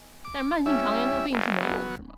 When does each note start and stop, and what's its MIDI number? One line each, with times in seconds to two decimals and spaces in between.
0.25 0.54 86
0.66 1.26 55
0.66 1.24 61
0.66 1.26 64
0.66 1.26 76
1.30 1.79 30
1.61 1.95 54
1.61 1.95 59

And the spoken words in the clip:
但是慢性肠炎这个病是没有是吗？